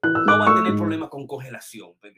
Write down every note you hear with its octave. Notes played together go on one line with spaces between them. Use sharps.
E3 F#6
E6
G#2 D6 F#6
A3 C#6 E6
G#2